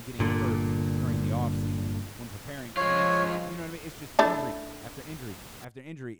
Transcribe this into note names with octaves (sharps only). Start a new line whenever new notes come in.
G1 A#2 D3
F3 G#3 F4 C#5
A3 D4 E4